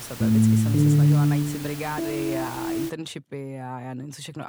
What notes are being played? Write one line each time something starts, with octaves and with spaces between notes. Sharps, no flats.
A2
D3
E4